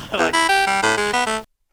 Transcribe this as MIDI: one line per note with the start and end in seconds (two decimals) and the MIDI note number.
0.18 0.28 40
0.33 0.46 64
0.49 0.62 67
0.67 0.78 55
0.83 0.92 45
0.98 1.10 56
1.13 1.27 59
1.27 1.37 57